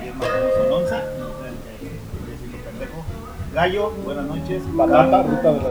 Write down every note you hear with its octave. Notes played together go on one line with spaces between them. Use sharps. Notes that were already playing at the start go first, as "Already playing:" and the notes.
C5 C#5 D#5
A4
G3
C#4
F#4
E4
C4
A#3
C#4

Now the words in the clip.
10 más 1 son 11. No crean que pendejo. Gallo, buenas noches. Batata, Car, ruta de la